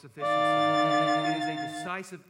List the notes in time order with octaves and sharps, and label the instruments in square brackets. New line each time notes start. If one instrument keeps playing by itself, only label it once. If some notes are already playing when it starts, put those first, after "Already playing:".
[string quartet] D#3 F5 A6 [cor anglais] D5